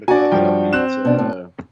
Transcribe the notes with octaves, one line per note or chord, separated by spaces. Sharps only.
D4 F#4 D5 G#5
G2 F3 G5
C4 F#6 E7
B2 D4
A2